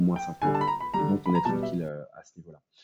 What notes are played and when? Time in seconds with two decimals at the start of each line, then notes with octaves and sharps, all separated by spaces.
0.16 G5
0.42 D3 G3 G#5
0.55 A5
0.61 B5
0.68 A#5
0.81 B5
0.94 D3 G3 A#5
1.26 B5
1.35 A#5
1.45 B2 G3 A5
1.63 E5